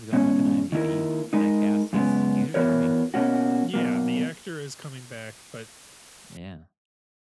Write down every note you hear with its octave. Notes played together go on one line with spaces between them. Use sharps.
E2 B2 G#3 C#4
D#3 A#3 E4 A#4
G#3 D#4 A#4
F#2 C#3 G#3 B3
E3 B3 F#4 A#4 C#5
B2 A#3 C#4 F#4
B2 F#3 A#3